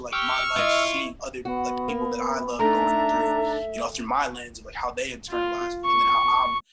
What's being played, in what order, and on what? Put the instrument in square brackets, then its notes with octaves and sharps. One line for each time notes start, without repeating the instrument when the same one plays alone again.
[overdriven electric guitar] G4 [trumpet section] C#6 [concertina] E6 F6
[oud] E4 D#5 [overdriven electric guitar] F4
[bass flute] B3 [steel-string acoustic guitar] F#4
[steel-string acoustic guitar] A#3
[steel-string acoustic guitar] A3 [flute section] D4 D#4 A4 [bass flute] E5 [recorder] A#5
[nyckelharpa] F4
C#6